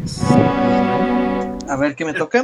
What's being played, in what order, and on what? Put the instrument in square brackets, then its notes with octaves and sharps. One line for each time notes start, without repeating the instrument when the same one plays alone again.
[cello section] G3 B3 C#4 F#4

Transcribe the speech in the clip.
El money. A ver qué me toca.